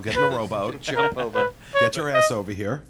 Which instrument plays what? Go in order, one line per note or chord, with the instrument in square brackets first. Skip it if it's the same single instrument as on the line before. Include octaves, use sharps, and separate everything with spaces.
[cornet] B4
A#4
B4
C#5
D#5